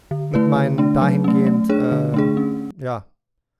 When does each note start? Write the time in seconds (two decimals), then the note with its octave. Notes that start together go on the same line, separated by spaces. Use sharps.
0.11 D3
0.34 A3 E4 B4
0.56 D3
0.78 A3 D4
1.02 F#3
1.24 A3 C#4
1.47 A3
1.69 D4 G#4 C#5
1.92 D3
2.14 A3 D4 G#4
2.37 C#4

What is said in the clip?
mit meinen dahingehend, äh, ja,